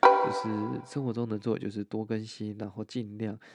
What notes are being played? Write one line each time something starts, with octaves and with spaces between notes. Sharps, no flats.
G4 B4